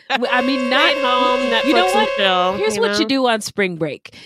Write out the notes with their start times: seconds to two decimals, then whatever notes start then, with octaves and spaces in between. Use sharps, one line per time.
0.25 C5 C#5